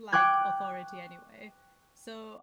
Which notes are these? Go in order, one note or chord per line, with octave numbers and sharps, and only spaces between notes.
G5 C#6 D6 F#6 G#6